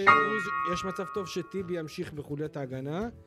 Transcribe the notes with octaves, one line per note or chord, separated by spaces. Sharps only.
C#6 D#6 F6 A#6 C7